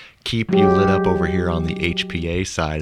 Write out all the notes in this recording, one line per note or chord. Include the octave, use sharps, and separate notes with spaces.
F#3 G#3 G4